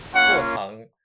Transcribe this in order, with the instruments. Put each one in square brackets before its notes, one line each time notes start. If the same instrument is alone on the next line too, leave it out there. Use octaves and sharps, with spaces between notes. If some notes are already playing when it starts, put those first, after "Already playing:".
[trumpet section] A#3 C#4 F4 F#5